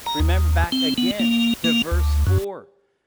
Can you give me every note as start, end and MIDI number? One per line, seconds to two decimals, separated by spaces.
0.06 0.20 82
0.20 0.64 39
0.72 0.94 60
0.98 1.11 59
1.20 1.54 58
1.64 1.82 58
1.91 2.24 38
2.27 2.38 42